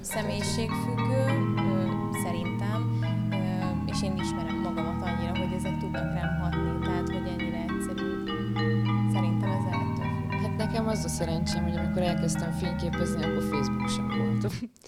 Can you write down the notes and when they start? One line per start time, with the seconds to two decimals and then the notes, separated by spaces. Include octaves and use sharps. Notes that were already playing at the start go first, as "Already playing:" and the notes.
0.11 G2 D#3 G3 A#3
0.40 G2 D#3 G3 A#3
0.69 A#2 G3 A#3 C#4
0.98 A#2 G3 A#3 C#4
1.28 G#2 D#3 G#3 B3 E4
1.57 G#2 D#3 G#3 B3 E4
1.86 G#2 G3 A#3
2.15 G#2 G3 A#3
2.44 A#2 A#3 D#4
2.73 A#2 A#3 D#4
3.03 E3 G#3 B3 D#4
3.32 E3 G#3 B3 D#4
3.61 E2 D#3 G#3 C#4
3.90 E2 D#3 G#3 C#4
4.19 G3 A#3 E4
4.48 G3 A#3 E4
4.77 E2 B2 G3 A#3
5.07 E2 B2 G3 A#3
5.35 D#3 A#3 D#4
5.65 D#3 A#3 D#4
5.94 D#2 C#3 E3
6.23 D#2 C#3 E3
6.52 B2 G3 A#3 E4 G4
6.81 B2 G3 A#3 E4 G4
7.10 G3 A#3 D#4
7.40 G3 A#3 D#4
7.69 G3 C#4 E4 G4
7.98 G3 C#4 E4 G4
8.27 A#2 G#3 D#4 A#4
8.56 A#2 G#3 D#4 A#4
8.85 A#2 G#3 B3 D#4
9.14 A#2 G#3 B3 D#4
9.43 G2 D#3 A#3 C#4
9.72 G2 D#3 A#3 C#4
10.02 G2 D#3 G3 B3
10.30 G2 D#3 G3 B3
10.60 D#2 D#3 A#3
10.89 D#2 D#3 A#3
11.18 E2 D#3 G#3
11.47 E2 D#3 G#3
11.77 C#3 E3 G#3 D#4
12.05 C#3 E3 G#3 D#4
12.35 D#2 C#3 G3 A#3
12.64 D#2 C#3 G3 A#3
12.93 B2 G#3 D#4 G4 B4
13.22 B2 G#3 D#4 G4 B4
13.52 B2 G#3 B3
13.80 B2 G#3 B3
14.10 A#2 G#3 D#4 A#4